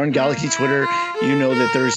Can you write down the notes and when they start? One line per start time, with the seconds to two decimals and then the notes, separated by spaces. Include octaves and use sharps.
0.11 A#3
0.47 E4
0.81 F4
1.17 A4
1.52 A#4